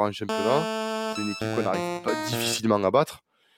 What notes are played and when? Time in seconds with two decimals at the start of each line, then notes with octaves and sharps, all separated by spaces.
0.29 A3
1.15 E6
1.41 A2
1.74 F3
2.08 D#4
2.32 A#2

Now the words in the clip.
en championnat. C'est une équipe qu'on n'arrive pas difficilement à battre.